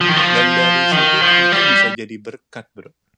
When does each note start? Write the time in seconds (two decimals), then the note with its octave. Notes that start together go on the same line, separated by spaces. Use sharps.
0.01 F3
0.09 D#3
0.16 F3
0.92 D#3
1.22 F3
1.52 G3